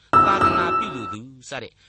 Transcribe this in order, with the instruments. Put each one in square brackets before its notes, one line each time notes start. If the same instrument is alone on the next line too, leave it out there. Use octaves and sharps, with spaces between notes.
[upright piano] E6
E6